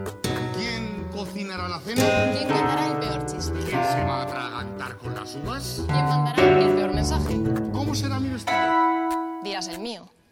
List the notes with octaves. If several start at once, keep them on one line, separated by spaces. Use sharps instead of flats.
F#3
G#3 C4 G#4
D3 D#4 G#4 A4 A5
C3 D4 F4
D3
G3 D4 F#4 C#5 E5
D2
A2
G#2
E4 F#5 B5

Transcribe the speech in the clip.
¿Quién cocinará la cena? ¿Quién contará el peor chiste? ¿Quién se va a atragantar con las uvas? ¿Quién mandará el peor mensaje? ¿Cómo será mi vestido? Dirás el mío.